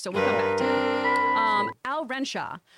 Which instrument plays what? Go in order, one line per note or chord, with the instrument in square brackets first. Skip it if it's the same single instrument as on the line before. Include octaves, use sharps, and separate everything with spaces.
[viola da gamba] G2 B4 [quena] A#4
[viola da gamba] C4 D4
[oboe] B5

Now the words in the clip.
So we'll come Oh. back to them. Um, Al Renshaw,